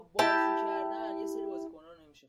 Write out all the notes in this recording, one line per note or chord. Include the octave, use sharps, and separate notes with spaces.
E4 G4 A5